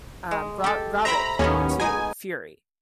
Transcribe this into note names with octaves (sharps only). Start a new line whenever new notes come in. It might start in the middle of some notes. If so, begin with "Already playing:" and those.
G#3
G4 A4
C5 E5 G5 A#5 B5
D#2 A2 F#3 B3 C#4
G#3 D#4 G#5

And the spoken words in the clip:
um Gra- gravik to fury